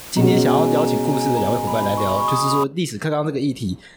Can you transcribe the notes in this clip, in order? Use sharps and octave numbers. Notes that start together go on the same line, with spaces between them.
B2 G#3 C#4 F#4 A#5
G#5
A#5
G#5
A#5
G#5
A#5
B5
C#6
B5
C#6
D#6
B5